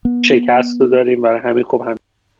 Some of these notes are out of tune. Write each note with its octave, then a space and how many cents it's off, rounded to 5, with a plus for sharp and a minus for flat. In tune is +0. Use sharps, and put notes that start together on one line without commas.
B3 -25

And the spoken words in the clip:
شکست رو داریم. برای همین خب هم